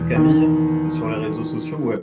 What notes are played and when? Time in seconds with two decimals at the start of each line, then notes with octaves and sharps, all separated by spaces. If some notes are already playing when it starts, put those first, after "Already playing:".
Already playing: E2 B2
0.16 D#3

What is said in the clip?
Camille sur les réseaux sociaux où elle